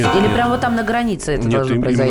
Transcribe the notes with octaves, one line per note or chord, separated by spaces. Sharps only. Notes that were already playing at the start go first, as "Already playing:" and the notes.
F#2 C3 A3 A#3 C4 F#5